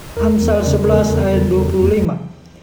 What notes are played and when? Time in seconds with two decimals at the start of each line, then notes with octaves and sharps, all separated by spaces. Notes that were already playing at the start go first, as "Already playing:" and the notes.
0.16 E2 A#4
0.42 E2
0.54 D5
0.67 C#3
0.83 A#4
0.93 E2 A4
1.18 E2
1.44 G3
1.68 F2 G4
1.83 A#3